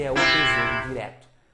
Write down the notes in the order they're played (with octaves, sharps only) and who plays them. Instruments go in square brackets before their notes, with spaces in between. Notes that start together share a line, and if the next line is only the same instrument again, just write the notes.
[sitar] C3 E4